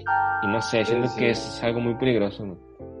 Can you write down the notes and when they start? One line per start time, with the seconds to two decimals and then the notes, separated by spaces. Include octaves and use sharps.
0.06 G5 A5 A#5 D6 F6 G6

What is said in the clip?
Y no sé, siento que es algo muy peligroso.